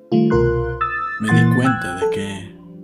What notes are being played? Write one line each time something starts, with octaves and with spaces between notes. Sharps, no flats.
D#3 G3 A3 F4
C2 B2 F4 A#4 C6 F#6
D#6 E6 A6
A#2 E3 A#3 F#5 C6 A6
G5 E6 F#6 G#6
A4